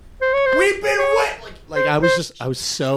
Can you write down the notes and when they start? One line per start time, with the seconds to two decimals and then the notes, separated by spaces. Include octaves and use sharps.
0.22 C5
0.34 C#5
0.46 C5
0.99 C#5
1.76 C5
2.03 C5